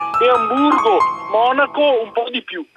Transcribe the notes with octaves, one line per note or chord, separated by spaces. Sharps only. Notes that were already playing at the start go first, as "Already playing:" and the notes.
Already playing: G#5 D6
E6
D#6
D#6
C6
C#6
C6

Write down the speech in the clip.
e Hamburgo, Monaco un po' di più.